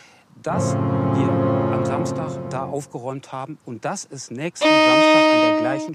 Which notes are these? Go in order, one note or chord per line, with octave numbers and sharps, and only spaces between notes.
F#2 A2 C#3 F3 C4 C#4
D#4